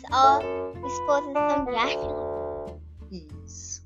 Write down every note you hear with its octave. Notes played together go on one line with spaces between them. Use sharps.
A2
F#2
B4
D4
B3
D2